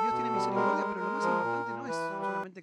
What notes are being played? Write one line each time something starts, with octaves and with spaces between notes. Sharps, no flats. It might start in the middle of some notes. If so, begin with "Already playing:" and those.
Already playing: A4
B2
G3
G#3 A#4
G#3
G#3
F3
A#2
A#2
E3 B4
G3
B4